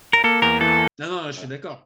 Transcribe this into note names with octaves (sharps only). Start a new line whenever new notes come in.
A#4
A#3 A4
E2 A#4
E3 A4